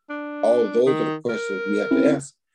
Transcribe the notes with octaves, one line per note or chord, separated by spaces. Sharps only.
D4
D#3
A#4
C4 C#4 E4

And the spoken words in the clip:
All those are the questions we have to ask.